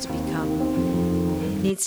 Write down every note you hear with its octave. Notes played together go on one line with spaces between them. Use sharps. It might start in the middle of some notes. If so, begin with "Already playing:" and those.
Already playing: C4
D#2
G4
D#3
C4
F2
F2
D#3
D#4
G2